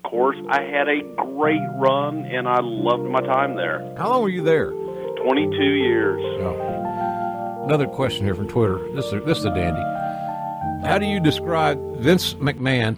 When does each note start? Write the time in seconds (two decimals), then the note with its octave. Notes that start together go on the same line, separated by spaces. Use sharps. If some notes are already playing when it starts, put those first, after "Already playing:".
0.12 D3 G3 D4 F4 A4
0.45 A#4
0.78 D5
1.44 C3 D#3 G3 F5
2.75 C3 G3 D4 F4
2.95 A#4
3.06 C5
3.17 D5
3.29 D#5
3.40 F5
4.06 D#3 A3 D4 F4 A4
4.39 G4
4.71 A4
4.88 C5
5.04 A#4
5.21 A4
5.37 G2 D#3 G3 D4 G4
5.58 G4
5.80 A4
6.02 A#4
6.24 C5
6.46 D#5
6.60 G5
6.68 A#2 G3 A#3 F4 F5
6.85 A5
6.97 F5
7.01 G5
7.17 F5
7.34 D5
7.56 A#4
7.66 C5
7.99 G2 D#3 A3 D4 F4 A#4
8.32 A4
8.65 A#4
8.98 D5
9.30 D3 A3 D#4 D5
9.47 F5
9.52 D#5
9.74 F5
9.95 G5
10.29 A5
10.61 F2 D#3 A3 D#4 G5
10.83 D#5
11.05 A4
11.27 G4
11.56 A4
11.60 G4
11.92 F2 D3 F3 A#3 A4